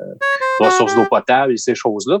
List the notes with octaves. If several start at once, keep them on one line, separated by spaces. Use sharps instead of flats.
C#5
C5
F#4
G4